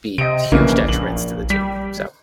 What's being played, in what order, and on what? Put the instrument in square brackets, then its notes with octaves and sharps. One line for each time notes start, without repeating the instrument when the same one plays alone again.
[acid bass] C3 [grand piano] D#5 D7
[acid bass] A#1 [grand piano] C#3 E3 A#3
[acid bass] A#1 [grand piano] F#7
[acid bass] G3 [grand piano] B6